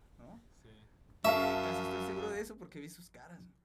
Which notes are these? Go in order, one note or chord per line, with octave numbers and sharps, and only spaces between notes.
F#2 E5 F5 A5 C#6